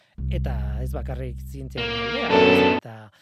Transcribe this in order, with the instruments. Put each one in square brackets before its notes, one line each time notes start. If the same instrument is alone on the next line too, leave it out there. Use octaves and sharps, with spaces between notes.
[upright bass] C2
[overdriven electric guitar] A#3
[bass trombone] F#2 [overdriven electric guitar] B3 D4 [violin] A4